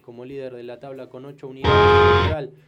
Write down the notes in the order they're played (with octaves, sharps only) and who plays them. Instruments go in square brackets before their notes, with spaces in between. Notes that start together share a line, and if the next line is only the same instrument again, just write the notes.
[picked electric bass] F1 G2 C3 [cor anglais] F3 [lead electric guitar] F#4 A#4 [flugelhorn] G#4